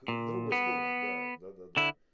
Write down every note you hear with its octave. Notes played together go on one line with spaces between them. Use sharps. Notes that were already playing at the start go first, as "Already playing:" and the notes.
A#2
B3
D3 E4